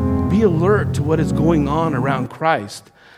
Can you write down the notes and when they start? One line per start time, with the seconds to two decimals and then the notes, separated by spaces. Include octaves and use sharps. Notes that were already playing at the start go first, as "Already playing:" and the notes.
Already playing: F#1 E2 B2 G#3 C4
0.50 G1 F2 C3
1.14 C#2 B2 F#3 A#3 C#4
1.79 D#2 D#3 G#3 C4